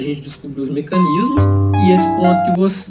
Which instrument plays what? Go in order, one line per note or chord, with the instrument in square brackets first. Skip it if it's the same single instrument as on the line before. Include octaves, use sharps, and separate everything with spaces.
[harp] C6
G2
G#5
E4
F5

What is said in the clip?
a gente descobrir os mecanismos e esse ponto que você,